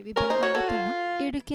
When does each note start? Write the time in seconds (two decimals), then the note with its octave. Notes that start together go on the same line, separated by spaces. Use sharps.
0.16 C#4 A#4
0.29 D#4 C5
0.43 F#4 C#5
0.55 F#4 A4
0.68 F4